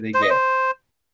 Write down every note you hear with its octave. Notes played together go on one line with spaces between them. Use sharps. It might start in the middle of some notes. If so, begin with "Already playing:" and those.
C5
D#5
C5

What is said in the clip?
they get?